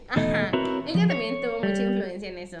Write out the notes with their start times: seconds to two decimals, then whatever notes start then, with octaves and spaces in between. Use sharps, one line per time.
0.16 E2 B2 A3 D#4 D#5
0.53 C4 E4 F#4 A#4 B4 C#5
0.95 F3
1.10 C#5
1.63 G3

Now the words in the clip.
Ajá. Ella también tuvo mucha influencia en eso.